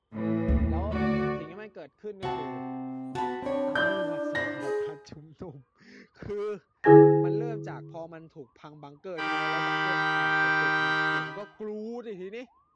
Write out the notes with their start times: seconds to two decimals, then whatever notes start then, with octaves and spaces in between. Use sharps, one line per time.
0.12 A2 E3
0.48 D#2
0.89 D2 F#4 D5
2.23 C3 C4 F#4 A5
3.15 B3 F#4 A5 B5
3.42 C4 D4 C#5
3.75 E4 D5 G6
4.35 C5 B5 A#6
4.60 G#4
6.84 D3 E4 G#4 G#5 G#6 A#6
9.17 D#3 G4 G5 B5